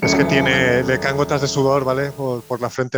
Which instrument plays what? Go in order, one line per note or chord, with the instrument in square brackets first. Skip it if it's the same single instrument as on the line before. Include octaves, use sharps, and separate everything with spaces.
[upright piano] D#1 F#2 C#7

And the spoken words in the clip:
Es que tiene, le caen gotas de sudor, ¿vale? Por, la frente,